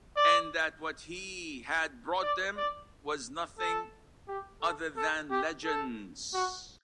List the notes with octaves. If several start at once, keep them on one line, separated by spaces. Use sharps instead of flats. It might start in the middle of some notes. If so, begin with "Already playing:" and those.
D5
D5
D5
A4
G4
A4
A4
G4
A4
F#4